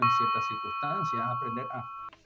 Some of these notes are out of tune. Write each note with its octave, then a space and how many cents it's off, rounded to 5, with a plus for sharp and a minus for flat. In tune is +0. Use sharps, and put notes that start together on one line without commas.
C#6 +0 E6 +30